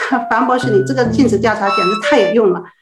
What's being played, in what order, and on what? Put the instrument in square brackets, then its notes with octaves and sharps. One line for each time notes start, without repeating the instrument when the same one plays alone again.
[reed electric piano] F5
C3 F#6
E2 A#2 A3
[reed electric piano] C#6 [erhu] E6
[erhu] D5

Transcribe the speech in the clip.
樊博士，你这个尽职调查简直太有用了，